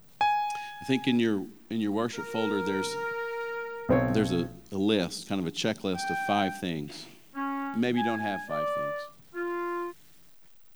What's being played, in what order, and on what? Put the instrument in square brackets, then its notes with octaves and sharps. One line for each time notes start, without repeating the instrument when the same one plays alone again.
[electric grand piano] G#5
[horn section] A#4
[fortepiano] B1 C4 C#5
[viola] G5
[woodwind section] C#4
G#5
D5
F4